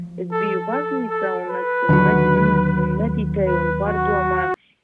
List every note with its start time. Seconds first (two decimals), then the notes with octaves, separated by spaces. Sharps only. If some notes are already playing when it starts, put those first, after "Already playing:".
Already playing: F3
0.31 A4
0.70 A4
1.10 A4
1.50 B4
1.89 D#2 D3 F#3
3.47 B4
3.86 F#4